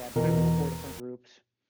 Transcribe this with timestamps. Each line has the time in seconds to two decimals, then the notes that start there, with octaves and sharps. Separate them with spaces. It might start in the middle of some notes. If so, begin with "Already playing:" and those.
0.15 E2 B2 A#4